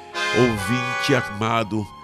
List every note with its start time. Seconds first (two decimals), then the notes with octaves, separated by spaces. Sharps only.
0.14 G#3 F4 G#4 C5
0.58 G4 B4 C#5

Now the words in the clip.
ouvinte amado,